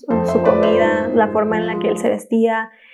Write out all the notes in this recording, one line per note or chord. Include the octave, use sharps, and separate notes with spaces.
F2 A4 C5
C5 E5
F2
B4 D5
G#3
C5 E5
G#2
G#2
G#3
F3
G#3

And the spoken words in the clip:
su comida, la forma en la que él se vestía,